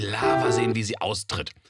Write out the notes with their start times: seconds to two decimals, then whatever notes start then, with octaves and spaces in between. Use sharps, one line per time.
0.22 E4 G4
0.44 F#4 A4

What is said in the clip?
Lava sehen, wie sie austritt.